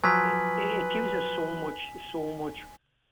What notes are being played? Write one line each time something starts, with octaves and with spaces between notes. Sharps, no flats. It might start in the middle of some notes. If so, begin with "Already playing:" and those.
F3 F#3 B4 G#5 B6